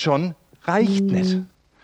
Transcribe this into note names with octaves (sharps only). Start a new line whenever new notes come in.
G3
F#3